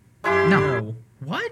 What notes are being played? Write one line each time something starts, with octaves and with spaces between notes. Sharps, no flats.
F#2 G#3 E4 G4 G#4 C6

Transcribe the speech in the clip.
No, no, What?